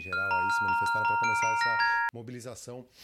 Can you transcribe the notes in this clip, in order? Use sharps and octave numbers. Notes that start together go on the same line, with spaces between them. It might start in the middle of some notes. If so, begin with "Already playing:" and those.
Already playing: D#7
F6
A#5
F6
A#5
F6
A#5
F6 D7
A#5 C7
F6 A#6
A#5 G#6